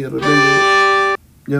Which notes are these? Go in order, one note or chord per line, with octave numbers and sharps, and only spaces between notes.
G4 D5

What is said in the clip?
de repente ya